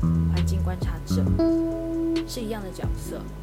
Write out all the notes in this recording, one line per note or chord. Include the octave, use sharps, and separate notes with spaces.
E2
F#2
E4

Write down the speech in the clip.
环境观察者，是一样的角色。